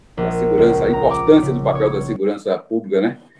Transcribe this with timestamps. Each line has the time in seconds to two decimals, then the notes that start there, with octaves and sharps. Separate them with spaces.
0.17 A#1
0.58 C#2
0.93 A#5
1.10 D6
1.42 C#3
1.75 C#5